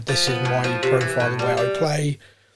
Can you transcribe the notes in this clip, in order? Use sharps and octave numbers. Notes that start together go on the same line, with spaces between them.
F3
B3
A2
F3
C3
E3
A2
G3
G3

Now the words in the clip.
This is my profile, the way I play